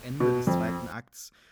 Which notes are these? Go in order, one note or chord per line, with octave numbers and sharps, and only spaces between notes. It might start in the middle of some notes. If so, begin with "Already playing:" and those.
B2
F2